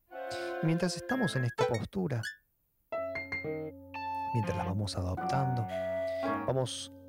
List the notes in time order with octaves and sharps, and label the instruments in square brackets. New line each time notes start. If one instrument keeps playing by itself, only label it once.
[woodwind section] C#4 E5 F#5 [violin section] F4 [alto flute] C5
[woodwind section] A2 G#3 C4 [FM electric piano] G#6
[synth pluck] A4 B4 G5
A#6 C#7
F#6 G#6 A6
[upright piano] E5
C7
C7
D#3
[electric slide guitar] A5
F3
[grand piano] F3 F#3 [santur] D5 F#5
[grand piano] F#2
[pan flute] E5
[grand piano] G#2 A#3 C#4 [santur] C#5 G5